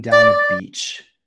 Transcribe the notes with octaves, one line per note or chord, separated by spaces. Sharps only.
D5